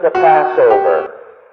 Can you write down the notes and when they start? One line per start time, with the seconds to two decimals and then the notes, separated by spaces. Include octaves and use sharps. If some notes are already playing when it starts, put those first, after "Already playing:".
0.15 F#4
0.70 G4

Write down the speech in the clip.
the Passover,